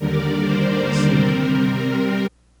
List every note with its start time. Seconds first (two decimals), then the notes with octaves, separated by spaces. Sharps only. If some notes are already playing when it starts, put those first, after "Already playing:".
Already playing: D#2 D3 G3 A#4
0.08 D5
0.42 C5
0.76 A#4
1.10 C3 G3 C4 A#4